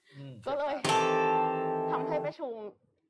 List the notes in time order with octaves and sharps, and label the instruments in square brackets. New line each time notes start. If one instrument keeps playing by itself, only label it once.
[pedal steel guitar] D#3 E3 C4 [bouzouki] G4 A4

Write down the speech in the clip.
ก็เลยทำให้ประชุม